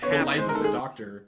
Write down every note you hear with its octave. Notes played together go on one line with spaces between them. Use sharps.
B3 C#5
D#4
G#3 C5
A#4
D#3 A4
G#4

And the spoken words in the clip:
happened- life of the Doctor?